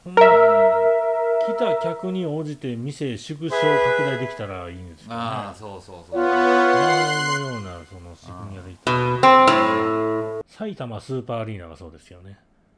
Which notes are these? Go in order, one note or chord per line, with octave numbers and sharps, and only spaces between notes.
A#4 E5
G#4 B4 E5
B3 F4 C#5 F#5
C6 F#6 C7
B2
C4
A2